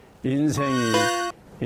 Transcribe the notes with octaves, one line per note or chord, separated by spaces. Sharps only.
C#6 F#6 G6 A#6
F4 B4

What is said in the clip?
인생이